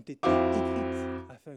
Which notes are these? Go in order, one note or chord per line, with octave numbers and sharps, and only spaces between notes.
F2 C4 E4 F#4 F5 D6